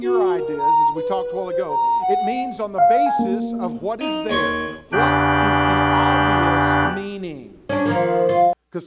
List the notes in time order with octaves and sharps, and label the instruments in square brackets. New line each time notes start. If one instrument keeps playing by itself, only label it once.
[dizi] F#4
A#4
A#5
B4
C5
A#5
F#5
[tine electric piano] F5
G#5
A#3
[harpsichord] D#4
D#2 C#5 C6 C#6
[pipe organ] E2 C#3 D4 G4 G5 F#6
[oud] C#4 D4
D#3 F3 A#3
F4